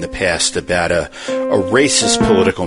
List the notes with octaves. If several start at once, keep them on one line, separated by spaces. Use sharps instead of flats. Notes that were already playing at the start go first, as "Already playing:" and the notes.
Already playing: C4
C4
A#3
A3